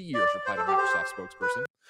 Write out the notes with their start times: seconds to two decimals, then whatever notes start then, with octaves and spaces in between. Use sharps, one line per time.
0.14 D5
0.46 C5
0.57 A4
0.68 G4
0.78 C5
1.42 B4